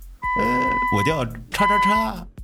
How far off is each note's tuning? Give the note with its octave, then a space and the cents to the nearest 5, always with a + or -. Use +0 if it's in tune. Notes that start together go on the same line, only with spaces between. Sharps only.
B5 +20
B5 +30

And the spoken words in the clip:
呃，我叫叉叉叉。”